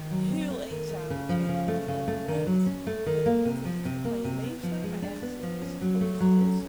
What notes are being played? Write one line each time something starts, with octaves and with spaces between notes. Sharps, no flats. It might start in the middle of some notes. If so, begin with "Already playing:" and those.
Already playing: D#3
F#3
C4
A3
D#3
A3
C#3
F3
C#3
A3
C#3
A3
D#3
F#3
C#4
A3
D#3
A#3
C3
F3
C3
A#3
C3
B3
F3
G#3
D4
B3
F3
C#4
F#3
A3
F#3
C#4